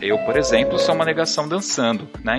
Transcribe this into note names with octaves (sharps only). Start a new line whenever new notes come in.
E5
C5
A#2 G#3 C#4 E4 C#5
C5
C#5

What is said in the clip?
Eu, por exemplo, sou uma negação dançando, né?